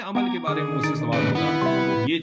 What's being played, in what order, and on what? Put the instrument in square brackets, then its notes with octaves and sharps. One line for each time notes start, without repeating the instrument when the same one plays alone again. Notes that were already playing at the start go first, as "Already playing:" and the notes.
[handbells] B3 F#5 D7 [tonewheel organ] A#5 D6 G#6
[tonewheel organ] D3 D#3 [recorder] G#4 [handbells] D6
[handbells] D#4 A6 D7
[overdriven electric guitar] A#2 C#3 [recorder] B4
[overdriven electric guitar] B3 [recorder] E4
[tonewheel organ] C3 G3 [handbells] E5 C6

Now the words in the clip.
عمل کے بارے میں مجھ سے سوال ہوگا۔ یہ